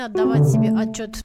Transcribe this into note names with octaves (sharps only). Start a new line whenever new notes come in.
F#4
C4
D3
C3
A3